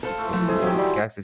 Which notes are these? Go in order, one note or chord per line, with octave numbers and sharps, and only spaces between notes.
A4 B4 C5 F5
A3 F4
E3 F3 A3 E4
F2 E4 G#4
D#3 F#3 G#3 C4 G4
G3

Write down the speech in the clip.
¿Y qué, hace?